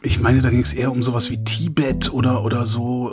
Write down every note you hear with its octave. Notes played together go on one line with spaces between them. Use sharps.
E2 G2 C3
D2
B3
A2
E1 E3 G3 B3
G#2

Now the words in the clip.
Ich meine, da ging es eher um sowas wie Tibet oder, oder so.